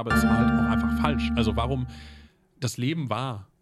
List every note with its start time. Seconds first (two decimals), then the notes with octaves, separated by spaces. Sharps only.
0.10 D2 A#3 G5 D6 F6 A6